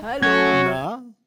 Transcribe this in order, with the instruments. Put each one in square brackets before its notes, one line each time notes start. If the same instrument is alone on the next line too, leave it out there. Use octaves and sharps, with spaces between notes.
[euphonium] F#3 [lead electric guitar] C#4 [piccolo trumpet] F#4 [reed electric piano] G#6